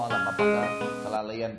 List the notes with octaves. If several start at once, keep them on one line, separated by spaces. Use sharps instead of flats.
C#4
G#3
D#5
B3